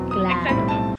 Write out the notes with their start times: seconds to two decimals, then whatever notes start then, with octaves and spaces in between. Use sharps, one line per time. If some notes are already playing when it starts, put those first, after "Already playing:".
Already playing: E2 B2 F#3 C4
0.11 D#6
0.31 C6
0.49 B1 A2 G3 C4 B5
0.68 A5